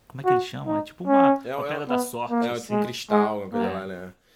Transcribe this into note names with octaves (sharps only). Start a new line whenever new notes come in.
F#4
D#4
C#4
B3
A#3
G#3
G#3
A#3